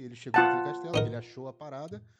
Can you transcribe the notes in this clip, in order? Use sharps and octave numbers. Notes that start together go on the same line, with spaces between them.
F4 F#5 A5
B3 D#4 A#4